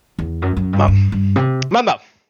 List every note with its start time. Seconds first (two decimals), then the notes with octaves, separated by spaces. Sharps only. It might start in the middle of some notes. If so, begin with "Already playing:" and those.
0.19 E2
0.42 F#2
0.57 F#2
0.73 G2
0.88 G2
1.12 G2
1.36 C3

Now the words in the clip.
Men, men da.